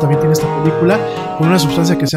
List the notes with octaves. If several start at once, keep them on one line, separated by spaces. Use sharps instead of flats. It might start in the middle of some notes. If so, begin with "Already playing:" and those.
Already playing: D#3 A#3 F#4
G#2
D#3 G#3 D#4
A#2
G#3 F#4 C#5
F#3
C#4 A#4 C#5
G#3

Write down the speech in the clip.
también tiene esta película, con una sustancia que se